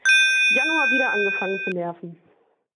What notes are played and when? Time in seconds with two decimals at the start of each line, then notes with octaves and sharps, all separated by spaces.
0.05 G6 D#7